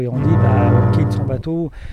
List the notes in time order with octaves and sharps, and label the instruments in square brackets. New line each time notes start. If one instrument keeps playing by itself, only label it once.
[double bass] A#1 G2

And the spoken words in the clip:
Et on Mm. dit, bah, on quitte son bateau,